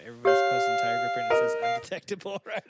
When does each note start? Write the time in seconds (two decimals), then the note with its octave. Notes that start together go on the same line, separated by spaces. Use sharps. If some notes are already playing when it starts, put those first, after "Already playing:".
0.25 G4 C#5 F5
1.30 A#4 D#5
1.62 F5